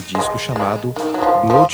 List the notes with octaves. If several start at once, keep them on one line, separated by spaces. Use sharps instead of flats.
G#3
G#3
D#3
F#3
F3
F3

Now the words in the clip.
disco chamado Blood